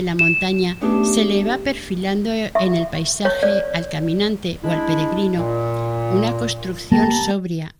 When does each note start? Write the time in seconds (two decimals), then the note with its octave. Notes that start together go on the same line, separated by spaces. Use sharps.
0.19 E7
0.81 A3 B3 C#4 D4 G4 G#4
2.55 E5
3.25 C#5
3.43 D5
4.64 G#3 D4 E4
5.37 A#2
6.92 A#3 G4 A5 A#5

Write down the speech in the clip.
la montaña, se le va perfilando en el paisaje al caminante o al peregrino una construcción sobria,